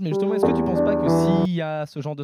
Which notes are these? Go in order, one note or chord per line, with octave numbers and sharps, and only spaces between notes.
G3
E2
D4
E3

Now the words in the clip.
Mais justement, est-ce que tu ne penses pas que s'il y a ce genre de